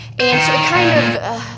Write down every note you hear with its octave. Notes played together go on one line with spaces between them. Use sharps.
C5
D#3
A#2
A#2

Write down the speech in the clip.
and so it kind of uh,